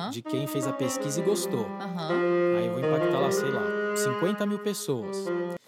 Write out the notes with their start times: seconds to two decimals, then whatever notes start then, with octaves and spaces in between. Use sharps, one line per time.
0.26 D#4
0.46 D#4
0.62 C#4
0.81 C4
0.99 G#3
1.17 G3
1.29 F3
1.42 G3
2.09 F3
2.82 D#3
3.00 F3
3.18 G3
3.37 G#3
5.02 G3
5.26 F3